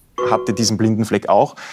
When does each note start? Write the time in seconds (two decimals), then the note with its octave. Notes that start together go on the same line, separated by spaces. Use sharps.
0.18 F#4 B4 C#6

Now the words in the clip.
hatte diesen blinden Fleck auch,